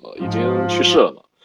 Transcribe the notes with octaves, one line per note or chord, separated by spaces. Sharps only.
G#2 F3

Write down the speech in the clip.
已经去世了嘛。